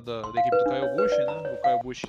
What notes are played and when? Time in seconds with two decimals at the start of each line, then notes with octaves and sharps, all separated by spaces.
0.24 C6
0.37 F5
0.52 B4
0.66 D4
0.82 C#5
0.98 B4
1.12 D5
1.28 A#5
1.45 C#5
1.64 F5